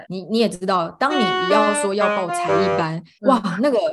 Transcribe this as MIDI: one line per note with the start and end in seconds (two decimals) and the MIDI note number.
1.10 1.49 66
1.50 1.84 62
2.00 2.19 56
2.28 2.45 65
2.47 2.79 43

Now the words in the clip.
你你也知道，当你一要说要报才艺班，嗯、哇，那个